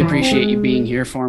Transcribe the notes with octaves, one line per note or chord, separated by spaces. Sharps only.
E3
D4
C4
G#3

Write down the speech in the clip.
appreciate you being here for